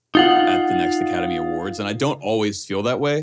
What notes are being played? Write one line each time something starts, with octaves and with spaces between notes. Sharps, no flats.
D#4 F4 F#5